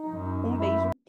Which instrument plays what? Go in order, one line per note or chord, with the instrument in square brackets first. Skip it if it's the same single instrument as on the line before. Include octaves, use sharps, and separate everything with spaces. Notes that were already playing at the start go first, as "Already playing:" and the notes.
Already playing: [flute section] D#4
[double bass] F#2
[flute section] D#4
E4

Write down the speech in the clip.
Um beijo.